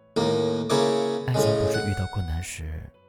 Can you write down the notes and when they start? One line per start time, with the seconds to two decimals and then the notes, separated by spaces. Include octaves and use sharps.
0.17 D#2 A2 A#3
0.70 C#3 A#3 E4 C#5 D6
1.34 A2 C#3 G#3
1.74 F#5